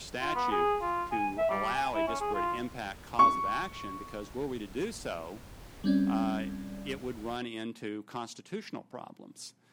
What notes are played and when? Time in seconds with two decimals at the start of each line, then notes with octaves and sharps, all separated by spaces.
0.21 F4
0.35 B3
0.52 G#4
0.82 F4
1.11 G#5
1.38 E5
1.50 G3
1.75 G#5
1.94 E4
2.08 C#4
2.21 G#4
2.34 F4
3.19 C#6
5.84 G3 C4 C#4 D5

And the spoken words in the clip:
statute to allow a disparate impact cause of action because were we to do so, uh, it would run into constitutional problems.